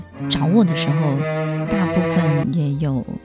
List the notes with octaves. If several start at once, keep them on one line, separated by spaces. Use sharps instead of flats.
C#3
E3
D#3
E3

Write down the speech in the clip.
找我的时候，大部分也有